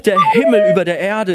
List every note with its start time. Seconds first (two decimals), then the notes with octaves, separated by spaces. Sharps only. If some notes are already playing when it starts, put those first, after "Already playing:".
0.16 D6
0.25 A5
0.34 A#4
0.43 E5
0.52 D#5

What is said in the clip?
der Himmel über der Erde